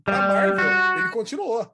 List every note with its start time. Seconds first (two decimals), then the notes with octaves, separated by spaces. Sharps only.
0.08 G3
0.58 F#4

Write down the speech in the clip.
pra Marvel, ele continuou.